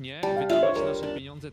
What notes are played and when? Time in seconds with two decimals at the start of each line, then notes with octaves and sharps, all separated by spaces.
0.23 G3 A5
0.36 F5
0.49 D4 F4 E5
0.63 C#5
0.75 G3 A#4
1.03 D4